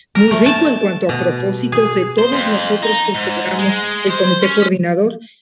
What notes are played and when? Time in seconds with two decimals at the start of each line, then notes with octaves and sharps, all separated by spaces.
0.15 A#4
0.31 A3
0.46 A5
1.09 B2
1.72 G#4
2.18 C5
2.32 F2
2.83 D#4
3.14 G#2
3.59 G#3
4.10 C5
4.42 C#4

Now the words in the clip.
muy rico en cuanto a propósitos de todos nosotros que integramos el comité coordinador.